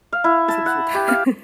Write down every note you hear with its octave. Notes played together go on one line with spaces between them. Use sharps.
F5
E4
A5
F#5
G4
F5